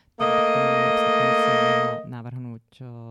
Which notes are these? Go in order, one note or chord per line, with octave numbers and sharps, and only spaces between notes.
A3 A#3 D#5